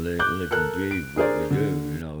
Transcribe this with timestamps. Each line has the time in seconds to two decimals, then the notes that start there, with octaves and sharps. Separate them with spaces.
0.19 D6 F#6 G6
0.51 A4 A#4 F#6
0.91 D7
1.16 D4 G#4 A#4 C5 D5
1.50 D3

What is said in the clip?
live, and breathe what we do, you know,